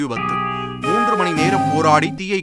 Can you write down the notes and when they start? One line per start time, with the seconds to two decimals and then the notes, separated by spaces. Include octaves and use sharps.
0.17 B1 G4 G#4
0.84 G#4 D#5
1.36 G#1 D3 D#3 C4 C#4 G5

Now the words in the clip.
விபத்து மூன்று மணி நேரம் போராடி தீயை